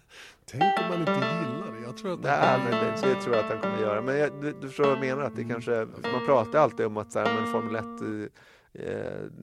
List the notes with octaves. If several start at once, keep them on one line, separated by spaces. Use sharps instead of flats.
G4
A3
A3
G3
A3
G3
A3
G3
A3
G3
A3
A#3
A#3